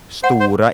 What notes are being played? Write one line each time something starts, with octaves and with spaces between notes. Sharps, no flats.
C5 F#5
C5